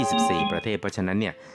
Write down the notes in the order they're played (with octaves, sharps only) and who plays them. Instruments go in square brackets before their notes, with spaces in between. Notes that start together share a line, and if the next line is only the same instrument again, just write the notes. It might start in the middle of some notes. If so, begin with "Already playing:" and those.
Already playing: [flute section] G#4 C#5 G5 C6
[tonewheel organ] A#3
G#3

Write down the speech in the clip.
24 ประเทศเพราะฉะนั้นเนี่ย